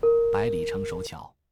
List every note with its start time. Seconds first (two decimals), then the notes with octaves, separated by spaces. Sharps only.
0.03 A#4